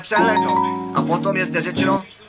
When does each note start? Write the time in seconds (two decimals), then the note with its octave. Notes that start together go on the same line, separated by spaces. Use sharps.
0.16 G#2 F#3 C#4 A#5
0.37 A#5
0.49 A#5
0.57 B5
0.96 D#3 A#3 C#4
1.76 C#3 G#3 C#4 F4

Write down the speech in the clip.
přehlednout. A potom je zde řečeno